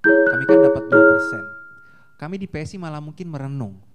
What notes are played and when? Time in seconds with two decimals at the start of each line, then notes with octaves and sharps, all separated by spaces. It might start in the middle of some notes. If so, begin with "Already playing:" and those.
0.04 E4 G#4 C#5 G6
0.27 F#6
0.49 E4 G#4 C#5
0.92 E4 G#4 C#5 F6